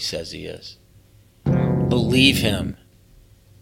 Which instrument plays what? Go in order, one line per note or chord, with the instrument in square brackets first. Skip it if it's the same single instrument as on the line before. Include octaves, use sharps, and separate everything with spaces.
[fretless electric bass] F#1 C#2 B2 F3